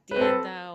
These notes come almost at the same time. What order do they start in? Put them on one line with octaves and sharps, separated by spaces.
B4 C4 A4